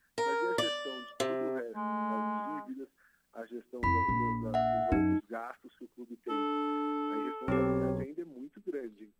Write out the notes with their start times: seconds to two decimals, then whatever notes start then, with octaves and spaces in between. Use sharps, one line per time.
0.18 A#4
0.58 D5
1.20 C3
1.76 G#3 A3
3.83 F2 E4 B5 B6
4.08 A#1
4.54 E5 F#5
4.92 F#2 D#4
6.29 D4 A4
7.48 B1 C4 G4 C#5